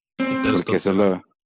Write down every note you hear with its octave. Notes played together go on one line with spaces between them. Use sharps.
C4